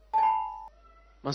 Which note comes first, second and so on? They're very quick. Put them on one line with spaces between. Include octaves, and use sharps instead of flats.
A5 G#5 B5